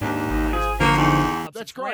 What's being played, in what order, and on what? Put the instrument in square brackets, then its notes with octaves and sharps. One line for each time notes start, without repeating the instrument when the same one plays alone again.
[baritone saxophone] D#2 [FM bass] G#2 [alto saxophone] D4
[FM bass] G#1 [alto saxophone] D#4
[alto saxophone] F3 [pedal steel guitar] G#4
[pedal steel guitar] D3 F3 F#4 [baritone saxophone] A#3 [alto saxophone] F4
[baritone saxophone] E2 [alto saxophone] D#3